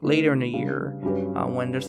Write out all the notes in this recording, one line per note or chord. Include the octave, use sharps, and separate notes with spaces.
D3 A3 E4 B4
C#3 G3 D4
G2 F#3 C#4 G4 B4